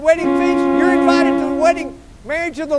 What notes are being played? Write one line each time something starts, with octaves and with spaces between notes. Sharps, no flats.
C#4 F4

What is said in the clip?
wedding feast? You're invited to the wedding marriage of the